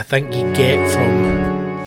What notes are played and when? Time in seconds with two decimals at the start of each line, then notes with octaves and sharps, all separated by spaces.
0.23 F#2 D3 F#4 G#4 C#5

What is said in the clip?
think you get from